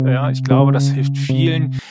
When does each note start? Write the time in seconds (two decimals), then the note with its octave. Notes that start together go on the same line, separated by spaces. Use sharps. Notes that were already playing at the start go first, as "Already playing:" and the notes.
Already playing: C3
0.50 C3
0.59 C#3
1.30 C3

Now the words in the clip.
Ja, ich glaube, das hilft vielen,